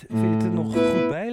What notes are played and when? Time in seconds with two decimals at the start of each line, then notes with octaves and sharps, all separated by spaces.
0.12 A2
0.72 B3 E4 B4